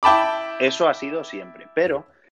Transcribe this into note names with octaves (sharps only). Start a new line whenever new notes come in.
E4 G5 A5 B5 D6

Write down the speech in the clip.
Eso ha sido siempre. Pero,